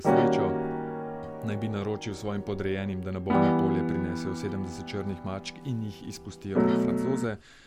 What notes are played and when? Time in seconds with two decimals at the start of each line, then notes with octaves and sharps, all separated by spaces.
0.04 D#3 G3 A#3 C#4 F#4
3.30 E3 G3 B3
6.55 B2 F#3 A3